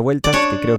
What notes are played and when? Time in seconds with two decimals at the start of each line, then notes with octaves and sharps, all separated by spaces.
0.24 D5
0.33 D4 C#5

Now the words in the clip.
vueltas, que creo